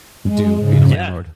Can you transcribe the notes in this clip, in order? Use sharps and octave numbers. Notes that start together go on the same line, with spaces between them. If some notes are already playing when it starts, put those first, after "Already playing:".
G#3
G#2 C#3